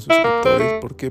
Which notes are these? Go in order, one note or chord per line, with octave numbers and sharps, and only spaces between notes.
E4
A#3
C4
A3